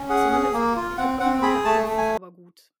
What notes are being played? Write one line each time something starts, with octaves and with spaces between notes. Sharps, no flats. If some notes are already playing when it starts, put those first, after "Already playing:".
Already playing: C#4
G#4 F#5
G#4
A#3
F4
C4 F#5
C4 F#5
G#4 B5
A3 A5
A3
G#5